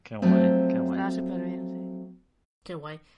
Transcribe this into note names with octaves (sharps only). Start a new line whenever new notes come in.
F3 F#3 A3 C4